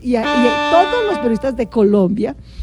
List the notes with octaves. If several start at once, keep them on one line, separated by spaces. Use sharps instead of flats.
D4